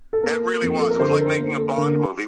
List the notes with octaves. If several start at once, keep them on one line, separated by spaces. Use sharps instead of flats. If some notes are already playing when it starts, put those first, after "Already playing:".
A4
A#3 A#4
F2
A4
A#4
D3 A4 C5
A4
A#4
A#3
A4
D3 A#4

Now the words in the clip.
It really was. It was like making a Bond movie.